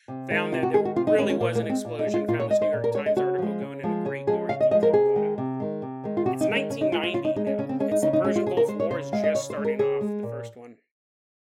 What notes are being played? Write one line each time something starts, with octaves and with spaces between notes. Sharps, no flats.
C3
D#3 G#3
C3 F4
F#4
D#3 G#3 G#4
F#4
C3 F4
D#4
D#3 G#3 C#4
C#4
A#2 A#3
A#3
G#3
C4
A#2
D#4
G#3
F4
A#2 F4
C#5
G#3 D#5
C5
A#2
A#4
G#3 C#5
D#5
C#3 F#4
F3 G#3
C#3
F3 G#3
C#3 G#4
F3 G#3 G#4
C#3 F5
D#5
F3 G#3 D#5
A#4
C3 G#4
D#3 G#3
C3
D#3 G#3
C3
D#3 G#3
F4
C3 F#4
D#4
D#3 G#3
C#4
C#3 C#4
D#4
G#3 F4
F4
C#3 F4
D#4
G#3 D#4
C#4
C#3 C#4
C4
G#3 C#4
D#4
C#3 D#4
D#4
G#3 C#4
F4
C#3 G#4
A#4
G#3 C5
C#5
C#3 C5
G#3 F5
D#5
C#3 C#5
C5
G#3
A#4
C#3 G#4
G#3
A#2